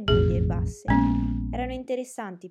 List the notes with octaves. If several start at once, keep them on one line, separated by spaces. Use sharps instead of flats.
E1 A1 F2 G#4
A#1 G#3 A#3 B3 C#4